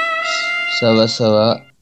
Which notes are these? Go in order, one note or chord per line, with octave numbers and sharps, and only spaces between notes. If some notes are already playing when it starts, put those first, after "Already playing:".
Already playing: E5
F5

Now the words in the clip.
Ça va, ça va.